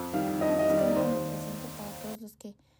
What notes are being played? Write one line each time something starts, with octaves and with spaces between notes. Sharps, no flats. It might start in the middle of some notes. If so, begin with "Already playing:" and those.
Already playing: F2
D#3 G3 F5
F2 D#5
D#5
D#3 G3
D5
D#2 C5